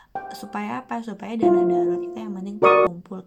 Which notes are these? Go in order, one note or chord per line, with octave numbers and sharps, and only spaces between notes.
G5
E4 F4
F#4 A#4 D5 C#6 D#6